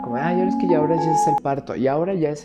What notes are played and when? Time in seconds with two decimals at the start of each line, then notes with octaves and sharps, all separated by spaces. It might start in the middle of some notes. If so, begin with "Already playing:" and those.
Already playing: C4 G#5
0.11 A#3
0.39 C#4
0.69 F4 A5
0.98 A4 G#5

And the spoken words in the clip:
Como, ay, ahora es que ya ahora ya es el parto y ahora ya es